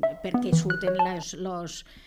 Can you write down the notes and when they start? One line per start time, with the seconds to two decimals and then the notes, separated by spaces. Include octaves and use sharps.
0.03 E5
0.34 B3
0.53 E3
0.70 F#6
0.87 C#5
0.99 A5